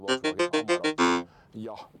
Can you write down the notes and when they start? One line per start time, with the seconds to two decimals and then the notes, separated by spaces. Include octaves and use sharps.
0.09 C3
0.24 D#3
0.39 F3
0.54 D#3
0.69 F3
0.84 D#3
0.98 F2